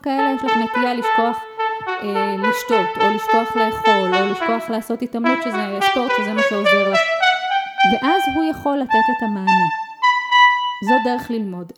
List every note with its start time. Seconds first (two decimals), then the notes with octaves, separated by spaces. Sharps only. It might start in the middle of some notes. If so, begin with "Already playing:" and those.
0.18 A4
0.46 A4
0.74 B4
1.03 A4
1.59 A4
1.87 F#4
2.15 A4
2.43 B4
2.71 A4
2.99 A4
3.28 A4
3.55 A4
3.84 A4
4.12 F#4
4.41 E4
5.25 E4
5.53 F#4
5.81 G4
6.09 B4
6.37 C#5
6.65 D5
6.94 E5
7.21 F#5
7.50 G5
7.78 G5
8.06 G5
8.90 A5
9.47 A5
10.02 B5
10.31 B5
10.87 A5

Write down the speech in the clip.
כאלה יש לך נטייה לשכוח אה, לשתות, או לשכוח לאכול, או לשכוח לעשות התעמלות שזה ספורט, שזה מה שעוזר לך. ואז הוא יכול לתת את המענה. זו דרך ללמוד.